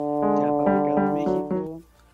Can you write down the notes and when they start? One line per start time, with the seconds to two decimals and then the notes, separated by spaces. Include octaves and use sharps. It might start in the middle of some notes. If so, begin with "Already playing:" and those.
Already playing: D3
0.22 G#3
0.66 G3
0.97 G3
1.26 F#3
1.50 F#3